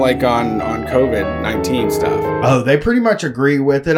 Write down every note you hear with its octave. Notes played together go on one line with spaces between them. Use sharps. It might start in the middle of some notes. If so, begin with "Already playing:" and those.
Already playing: D#2 C#3 E5 F#5
D#2
D#2 F#5
D#2 E5
D#2 E5
D#5
D#2
C#5
E3
F#2 A4
D#3 G#4
G#1 A4
D#3 C5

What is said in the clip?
Like on on COVID nineteen stuff. oh, they pretty much agree with it.